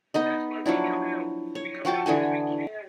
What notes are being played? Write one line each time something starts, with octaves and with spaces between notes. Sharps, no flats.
B3 D#4 D#5
F3 F#3 D4 E4
C#5
F3 F#4 G5 A5
D3 E3 A4 G#5